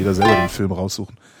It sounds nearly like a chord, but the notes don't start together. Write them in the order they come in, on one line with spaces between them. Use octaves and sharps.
G5 F4 E5 D5